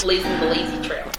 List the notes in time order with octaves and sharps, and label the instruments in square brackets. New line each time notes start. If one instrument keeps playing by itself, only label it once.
[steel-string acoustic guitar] D2 B3 D#4 G5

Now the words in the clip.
blazing the lazy trail.